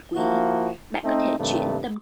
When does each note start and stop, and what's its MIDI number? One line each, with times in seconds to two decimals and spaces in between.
0.14 0.68 53
0.14 0.68 58
0.14 0.68 64
0.14 0.68 66
1.03 1.34 57
1.03 1.34 60
1.03 1.34 63
1.37 1.77 43
1.37 1.77 48
1.37 1.77 51
1.37 1.77 57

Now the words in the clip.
quý. Bạn có thể chuyển tâm